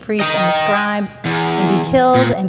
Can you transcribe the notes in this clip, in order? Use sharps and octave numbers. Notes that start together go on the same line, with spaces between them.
D#5 G5
E2
A#2